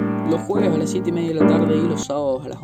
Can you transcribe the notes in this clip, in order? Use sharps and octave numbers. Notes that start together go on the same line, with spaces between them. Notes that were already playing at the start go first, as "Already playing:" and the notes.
Already playing: A2 G3 A#3 D4
A2 G3 A#3 D4
A2 G3 A#3 D4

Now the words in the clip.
los jueves a las 7 y media de la tarde y los sábados a las